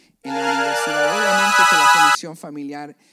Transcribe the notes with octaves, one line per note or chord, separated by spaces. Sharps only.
A#4 F5 G#5 A5 F6 F#6
D5 F#6
G#5 B5 D#6 E6 F#6